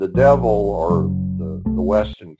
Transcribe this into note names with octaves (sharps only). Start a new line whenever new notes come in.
A#1 A#2 F3
F#1 F#2 C#3 F#3
C2 C3 A3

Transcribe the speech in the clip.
the devil or the, the Weston